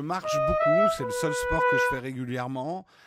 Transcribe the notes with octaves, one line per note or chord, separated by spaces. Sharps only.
D#5
E5
B4
B4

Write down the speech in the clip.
marche beaucoup, c'est le seul sport que je fais régulièrement.